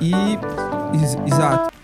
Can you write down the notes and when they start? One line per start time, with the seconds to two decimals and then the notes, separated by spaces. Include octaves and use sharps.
0.13 F#2 D4 F#4
0.27 G1 E4
0.42 D3 B4 D5
0.57 G1 G4 B4
0.72 F#2 D4
0.87 G1
1.03 D3
1.17 G1
1.31 E3 E4
1.52 E4